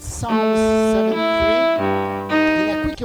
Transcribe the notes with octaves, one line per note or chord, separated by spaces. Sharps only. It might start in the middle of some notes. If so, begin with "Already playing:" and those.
A3
E4
G2
D#4